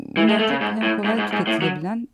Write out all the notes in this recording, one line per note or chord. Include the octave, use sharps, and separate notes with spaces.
E3
G#3
A3
C#3
G#2
A2
G#2
G#2
G#2
A2
F#3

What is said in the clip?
bunlar çok hem kolay tüketilebilen